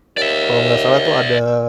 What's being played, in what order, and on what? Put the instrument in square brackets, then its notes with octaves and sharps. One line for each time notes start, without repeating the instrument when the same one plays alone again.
[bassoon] D#2 [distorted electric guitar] D5 E5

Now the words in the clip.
kalau nggak salah tuh ada